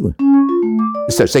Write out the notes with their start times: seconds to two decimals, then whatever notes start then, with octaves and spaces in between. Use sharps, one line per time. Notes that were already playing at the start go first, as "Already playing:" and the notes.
0.19 C#4
0.34 C#6
0.49 F4
0.63 A3
0.79 D6
0.95 D5
1.10 F4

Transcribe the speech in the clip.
mu? İsterse